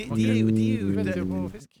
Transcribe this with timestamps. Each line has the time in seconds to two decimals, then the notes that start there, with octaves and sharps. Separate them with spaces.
0.10 A2
0.79 G2
1.14 F#2